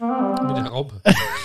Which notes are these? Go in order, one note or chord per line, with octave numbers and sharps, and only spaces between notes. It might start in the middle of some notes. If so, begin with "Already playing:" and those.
A#3
C4
G3
C4
C4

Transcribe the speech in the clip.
mit der Raupe.